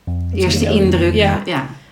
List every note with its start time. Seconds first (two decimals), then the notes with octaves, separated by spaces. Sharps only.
0.07 F2
0.45 D#3 A#3 D#4
0.84 F2
1.22 D#3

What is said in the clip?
Eerste ook- indruk. Ja, ja.